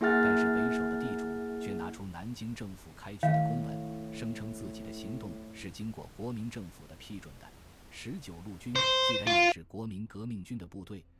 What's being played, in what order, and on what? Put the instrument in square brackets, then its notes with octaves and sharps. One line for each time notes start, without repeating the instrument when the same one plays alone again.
[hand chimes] A#3 E4 G#4 F#5 F6 A6
[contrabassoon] A2 [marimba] D#3 [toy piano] F5
[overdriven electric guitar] C5
F4